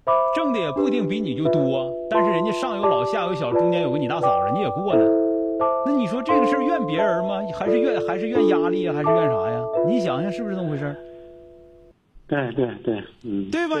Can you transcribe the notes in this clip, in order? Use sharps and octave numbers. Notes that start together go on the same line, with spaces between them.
C5 E5 B5 D6
D4 G4 B4
F4 B4 E5
F4 B4 E5 A5 C6
G4 D5 A5 D6
F4 B4 D5 A5
B4 D5 G5 D6
E4 A4 C5 E5
C5 E5 A5 D6
D4 A4 C5 F5 C6
B4 E5 A5
F4 A4 D5
D4 F4 A4
A4 E5 A5 D6
F4 B4 E5